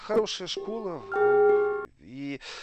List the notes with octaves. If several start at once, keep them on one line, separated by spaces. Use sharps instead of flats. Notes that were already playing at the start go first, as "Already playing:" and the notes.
G4
G#4 G5 F6
G4